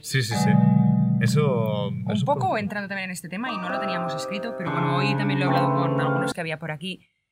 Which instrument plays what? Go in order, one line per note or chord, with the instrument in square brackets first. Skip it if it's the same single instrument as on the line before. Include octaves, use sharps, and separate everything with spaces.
[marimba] B2 D3 D#3 F#3 G#3
[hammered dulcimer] D#4 D6
C3
[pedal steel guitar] C#3 [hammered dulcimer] D4 C5
[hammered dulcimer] A3 C4 B4
F5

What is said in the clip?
Sí, sí, sí. Eso... Un eso poco por- entrando también en este tema y no lo teníamos escrito, pero bueno, hoy también lo he hablado con algunos que había por aquí.